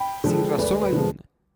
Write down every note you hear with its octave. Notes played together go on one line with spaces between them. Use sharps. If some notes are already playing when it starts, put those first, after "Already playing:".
Already playing: G5 B5
D3 F3 G#3
D2 B4 D5
B4
D3 F3 G#3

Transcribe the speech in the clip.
sin razón alguna,